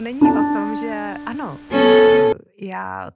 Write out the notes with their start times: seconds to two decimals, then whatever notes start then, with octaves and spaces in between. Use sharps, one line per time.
0.21 D4 A5
1.71 B3 C#4 A4